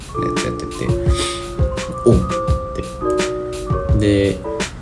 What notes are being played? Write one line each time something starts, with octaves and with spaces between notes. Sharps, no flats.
C#6
D4 F4 A4 D6
C6
F4 A#4 C#5 C#6
D#6
D#6
G4 C5
C6
C#6
D6
D#6
E4 G4 C5 D6
D#4 F#4 A#4 D5 D#6
D6
G4 A#4 C#5 C#6
E4 A4 D5 B5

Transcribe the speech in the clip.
のやつやってておって。で